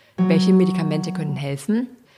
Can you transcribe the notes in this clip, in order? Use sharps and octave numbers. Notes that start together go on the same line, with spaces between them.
F#3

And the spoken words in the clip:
Welche Medikamente können helfen?